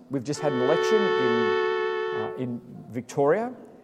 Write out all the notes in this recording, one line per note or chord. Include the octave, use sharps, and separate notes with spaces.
F#4 A4